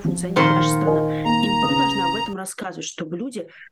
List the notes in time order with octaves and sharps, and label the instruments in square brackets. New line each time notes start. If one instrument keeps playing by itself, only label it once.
[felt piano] F3
[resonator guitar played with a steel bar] A#2 D#3 C5
[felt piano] A#4 D#5 G#5
[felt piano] A#3 [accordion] A#5
[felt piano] C#3 B4 D#6